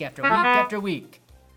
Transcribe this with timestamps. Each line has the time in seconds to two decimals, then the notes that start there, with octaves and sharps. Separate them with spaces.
0.23 C#4
0.30 A3
0.36 F4
0.43 B3